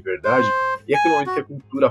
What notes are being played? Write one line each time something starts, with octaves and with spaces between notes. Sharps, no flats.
C5
G#5
F#4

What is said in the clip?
verdade? E é aquele momento que a cultura